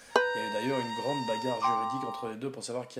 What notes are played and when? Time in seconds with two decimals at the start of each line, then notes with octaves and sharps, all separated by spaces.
0.16 B4 A#5 G6
1.62 G5 C6 D6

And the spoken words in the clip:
Il y a eu d'ailleurs une grande bagarre juridique entre les deux pour savoir qui